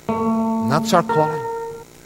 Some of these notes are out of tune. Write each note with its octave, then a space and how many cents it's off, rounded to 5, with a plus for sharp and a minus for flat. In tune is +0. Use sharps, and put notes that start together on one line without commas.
A3 +30
A#4 -25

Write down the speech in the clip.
And that's our calling.